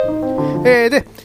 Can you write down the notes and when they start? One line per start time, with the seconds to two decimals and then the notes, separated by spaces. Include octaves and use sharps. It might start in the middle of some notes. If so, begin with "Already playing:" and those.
Already playing: C5 D#5
0.08 D#4
0.22 C4
0.38 D3
0.54 F3